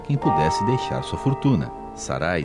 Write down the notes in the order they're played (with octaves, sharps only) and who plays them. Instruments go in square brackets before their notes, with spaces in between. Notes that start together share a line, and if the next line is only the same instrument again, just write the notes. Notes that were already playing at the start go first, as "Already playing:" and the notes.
[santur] G4 D#5 A#5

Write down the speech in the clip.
quem pudesse deixar sua fortuna. Sarai,